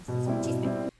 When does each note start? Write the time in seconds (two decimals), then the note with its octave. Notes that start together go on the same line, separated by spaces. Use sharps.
0.08 B2
0.26 G3 C4 E4
0.44 B2
0.62 G3 C4 E4